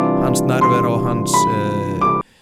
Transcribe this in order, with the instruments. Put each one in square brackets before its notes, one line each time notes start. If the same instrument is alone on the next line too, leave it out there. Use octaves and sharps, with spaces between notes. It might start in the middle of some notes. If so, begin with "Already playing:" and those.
Already playing: [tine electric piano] C3 E3 G3 D4 F4 [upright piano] D6
[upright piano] C6
B5
D6